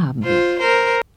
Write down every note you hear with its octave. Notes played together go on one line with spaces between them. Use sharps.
F4 C5
A#4 C5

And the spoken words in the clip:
haben wird.